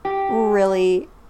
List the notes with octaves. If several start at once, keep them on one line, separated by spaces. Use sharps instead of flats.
G4